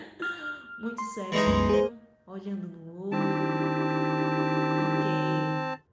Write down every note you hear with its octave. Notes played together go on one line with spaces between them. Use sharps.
F6
C6
E3 G#3 D#4
C2 F#2 C6
G#4 C5
D#3 C4 D4 E4 G4 A5